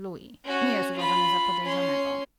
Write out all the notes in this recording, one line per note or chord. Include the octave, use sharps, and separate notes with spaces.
C#4 F#4
F4 B5
C#4 C6